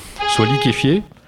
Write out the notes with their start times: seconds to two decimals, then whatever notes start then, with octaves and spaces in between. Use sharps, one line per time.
0.20 G#4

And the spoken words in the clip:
soit liquéfié.